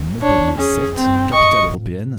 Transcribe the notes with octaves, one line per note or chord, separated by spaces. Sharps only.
D4 C#5
C#4 G#4
C4
D#5 C#6